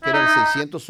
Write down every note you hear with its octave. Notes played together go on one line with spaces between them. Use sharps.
E4
D#4